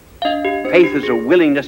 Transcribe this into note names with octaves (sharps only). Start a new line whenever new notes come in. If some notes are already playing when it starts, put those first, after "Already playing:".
F5
D4 D#5
G4
D4 C5
G4
G#4